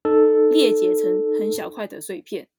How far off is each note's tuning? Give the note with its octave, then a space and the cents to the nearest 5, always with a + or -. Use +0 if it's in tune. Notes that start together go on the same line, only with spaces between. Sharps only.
D#4 -25 A4 +0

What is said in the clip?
裂解成很小块的碎片。